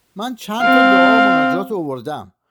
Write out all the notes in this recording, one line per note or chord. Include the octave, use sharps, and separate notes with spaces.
C4 F5